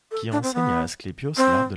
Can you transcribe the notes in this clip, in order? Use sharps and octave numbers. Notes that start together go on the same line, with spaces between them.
A4
D4
C4
B3
C4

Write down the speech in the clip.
qui enseigne à Asclépios l'art de